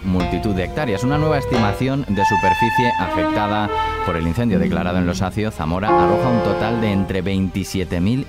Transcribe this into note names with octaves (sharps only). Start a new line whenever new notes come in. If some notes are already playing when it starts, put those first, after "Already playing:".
E1 A#1 F3
G3 B4
B1 G#2 C#3
F3 G3 G#5
A5
D#4
A4
A2 F#3
D3 F3 F4 G#5 C#6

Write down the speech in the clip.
multitud de hectáreas. Una nueva estimación de superficie afectada por el incendio declarado en Los Acios, Zamora, arroja un total de entre 27.000